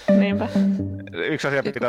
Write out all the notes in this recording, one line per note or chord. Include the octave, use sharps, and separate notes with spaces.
G3 D5
G2
G3
G2